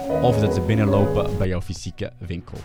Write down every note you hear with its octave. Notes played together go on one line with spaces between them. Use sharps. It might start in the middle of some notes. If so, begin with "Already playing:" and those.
Already playing: C#4 C#5 F#5
D#2 B4 D#5
G#3 G#4 C#5
B3 F#4 B4
C#2
G#3 C#5
B4
G#1 G#4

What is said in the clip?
of dat ze binnenlopen bij jouw fysieke winkel.